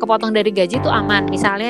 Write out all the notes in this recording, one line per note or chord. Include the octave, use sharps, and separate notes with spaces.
G1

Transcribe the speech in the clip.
kepotong dari gaji itu aman. Misalnya